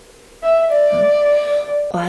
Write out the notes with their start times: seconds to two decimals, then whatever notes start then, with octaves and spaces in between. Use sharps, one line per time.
0.43 E5
0.71 D5